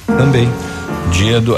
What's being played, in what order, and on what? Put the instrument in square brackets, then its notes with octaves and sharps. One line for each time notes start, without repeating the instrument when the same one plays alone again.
[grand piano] E1 E2 C#3 F#3 A3 [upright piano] A#3
[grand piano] D#2 D3 F3 A3 D4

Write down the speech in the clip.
Também. Dia do